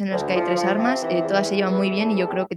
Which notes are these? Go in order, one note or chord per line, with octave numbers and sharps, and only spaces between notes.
D2
F3
F3
C3
E3
E2
E2
E3 B4
E2
A4
C3
A4
G4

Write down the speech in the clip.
en los que hay tres armas, eh, todas se llevan muy bien y yo creo que